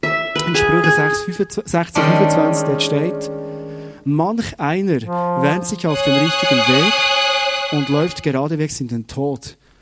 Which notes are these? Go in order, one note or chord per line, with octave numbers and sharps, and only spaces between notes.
E5
B4
G#4
G#4
D#3 G3 G#3 C#4 D4
F3
C#5 G#5 D#6 F#6 C7